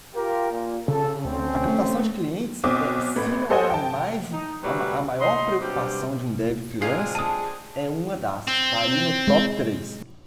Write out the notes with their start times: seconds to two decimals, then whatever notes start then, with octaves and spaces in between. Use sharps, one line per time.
0.15 F4 G4 A#4
0.51 A#2
0.88 C#3 A4
1.25 D2 C4 C#4
1.68 A3
2.64 B1 B2 C4 D6 D#6
3.16 A1 A2 B3 B5
3.50 G4 A4 C5 D#5 F#5 G#5
3.70 G5 A5
4.33 D#4
4.63 F#3 G3 A3 C4 G#4 B4
5.20 D#4 D#5 B5 C6
5.60 G2 C3 F#3 G3 G4
6.82 C3 G#3 C4 D4 F4 G#4 C7
7.15 A4 A5 D#6
8.48 C4
9.27 G#3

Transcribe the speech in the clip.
A captação de clientes, é, se não é a, mais, a maior preocupação de um dev freelance, é uma das, está ali no top 3.